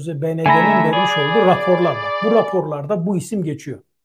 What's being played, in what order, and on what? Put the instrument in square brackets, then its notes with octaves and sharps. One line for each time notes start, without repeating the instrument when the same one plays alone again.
[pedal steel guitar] D3 A3 A#5 [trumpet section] E5 [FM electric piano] G#5 B5
[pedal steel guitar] G#4 [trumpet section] D5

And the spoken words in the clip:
BND'nin vermiş olduğu raporlar var. Bu raporlarda bu isim geçiyor.